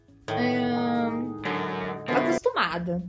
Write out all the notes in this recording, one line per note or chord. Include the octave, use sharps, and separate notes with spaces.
A2 D#3
G#3 D#4 G#4
D#4
F#2 D3
F#2 B2 D3 E3 F3 D4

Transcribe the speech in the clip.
hum, acostumada.